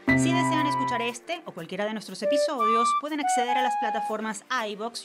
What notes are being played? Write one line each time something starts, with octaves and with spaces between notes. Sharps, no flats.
C3 B6
B5
D5
D6
F#5
G#5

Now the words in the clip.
Si desean escuchar este o cualquiera de nuestros episodios, pueden acceder a las plataformas iBox,